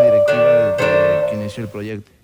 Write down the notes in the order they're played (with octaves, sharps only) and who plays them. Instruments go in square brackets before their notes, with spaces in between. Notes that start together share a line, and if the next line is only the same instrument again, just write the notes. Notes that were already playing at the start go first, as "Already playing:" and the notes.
Already playing: [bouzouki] D5
D#3 A3 D4
D#3 A3 D4 C5